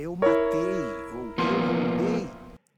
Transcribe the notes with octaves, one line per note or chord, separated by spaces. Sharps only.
E4 A#4 C#5
F3 A#3 B3 C6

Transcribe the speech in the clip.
eu matei, ou eu roubei.